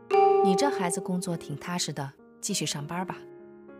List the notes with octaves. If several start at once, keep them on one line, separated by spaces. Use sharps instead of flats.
G4 G#4 G5